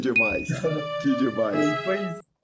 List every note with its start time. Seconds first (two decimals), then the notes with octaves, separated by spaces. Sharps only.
0.16 D#7
0.65 D5
1.51 G#4 E5